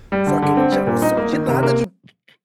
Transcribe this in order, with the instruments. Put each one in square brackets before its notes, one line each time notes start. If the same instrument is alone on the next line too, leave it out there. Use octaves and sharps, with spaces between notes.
[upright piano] G3
D3
D3
C4
G3
A#2
D#4
A#3
D#3
C3
A#3